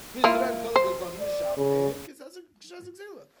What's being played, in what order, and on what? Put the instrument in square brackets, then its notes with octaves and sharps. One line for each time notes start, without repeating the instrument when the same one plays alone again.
[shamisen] A#3 E4 F4
C5
[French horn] D5
C#3